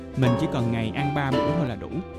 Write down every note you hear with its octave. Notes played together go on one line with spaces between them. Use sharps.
F2 C#3 F#3 C#5
D4 G5
F1 C2 D4 E4 A4 D5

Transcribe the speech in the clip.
mình chỉ cần ngày ăn ba bữa thôi là đủ.